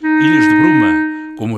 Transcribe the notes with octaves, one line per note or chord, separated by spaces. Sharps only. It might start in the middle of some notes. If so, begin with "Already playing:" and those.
D#4